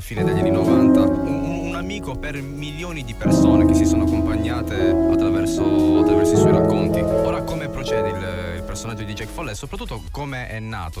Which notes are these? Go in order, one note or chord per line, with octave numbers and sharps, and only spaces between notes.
F#2 E3 F#4 A4
C#4 E4
C4 D#4
C#4
E2 C3 E3 C4 D#4
F#4
C#4 E4
D#4 F#4
E4 G#4
G#2 E3 F#4 A4
D#5
A4 C#5
C5 D#5
A4 C#5
A4 C#5